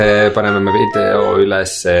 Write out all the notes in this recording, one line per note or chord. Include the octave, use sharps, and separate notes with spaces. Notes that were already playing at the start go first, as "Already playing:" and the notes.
G#4
F6
A#5
E5
A4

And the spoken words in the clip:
paneme me video üles